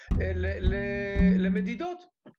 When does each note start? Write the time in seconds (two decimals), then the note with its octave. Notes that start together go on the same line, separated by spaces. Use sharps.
0.11 E2 B3
0.63 C3 A#3
1.15 F#3 B3